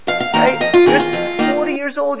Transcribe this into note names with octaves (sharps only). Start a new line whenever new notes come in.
F2 F5
F5
D#3 A#3 D#4 A#5
F5
F2 D#5
F4
D#3 A#3 D#4 G#4
F4
F2
D#3 A#3 D#4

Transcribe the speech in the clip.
right? You're 40 years old.